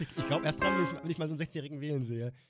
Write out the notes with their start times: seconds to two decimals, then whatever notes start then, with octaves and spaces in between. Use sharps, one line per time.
0.16 G#3 C4 E4 G4
0.62 C#4 F4 G#4 C5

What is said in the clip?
Ich, ich glaube erst dran, wenn ich, wenn ich mal so einen 16-Jährigen wählen sehe.